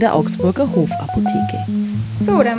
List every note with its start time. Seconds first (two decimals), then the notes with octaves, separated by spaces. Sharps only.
0.14 F3 A3 A4
0.39 F#2 B4
0.57 C#4
0.66 F3 A3
0.74 B4
0.91 G#2 F5
1.09 F#5
1.17 G#3
1.26 F#5
1.43 G#2
1.68 G#3
1.94 A2
2.20 G#3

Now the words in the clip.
der Augsburger Hofapotheke. So, dann